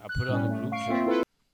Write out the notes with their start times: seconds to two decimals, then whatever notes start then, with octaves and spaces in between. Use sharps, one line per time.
0.09 F#6
0.29 A2 G3 C#4
0.49 A3
0.72 F5 C#6 C7 D7
0.88 A#3 C4 F4 E5
1.06 E4 F4 A4 B4